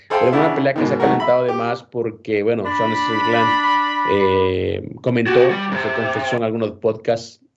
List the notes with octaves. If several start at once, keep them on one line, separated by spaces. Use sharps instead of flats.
G#4 A4 C5 F5 G5
C#3 B3 D4 E4
G#2 B2 D#3
D#3 F#3 G#3 A3 F#4 A#4
E5 B5
G4
D4 B5
F#4 G4
G3
C3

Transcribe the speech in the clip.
pero en una pelea que se ha calentado además porque, bueno, Sean Strickland eh, comentó o se confesó en algunos podcasts